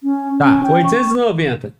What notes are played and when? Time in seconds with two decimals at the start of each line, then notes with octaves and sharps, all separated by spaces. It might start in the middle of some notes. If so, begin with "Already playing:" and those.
0.03 C#4
0.44 C#4
0.63 G5
0.84 C#6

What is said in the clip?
Tá, 890.